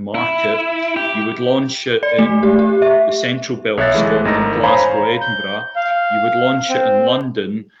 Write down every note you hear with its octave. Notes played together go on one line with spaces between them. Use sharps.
E4
G4
D5
A3
G4
G4
E5
B1 C#5 E5 F#6 A6
E3 G#3 A3
G#1 D#3 D#4 A#6
C5 C#5 F5 G#5 A#5 B5
G6
F5
C4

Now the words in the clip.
market you would launch it in the central belt of scotland glasgow edinburgh you would launch it in london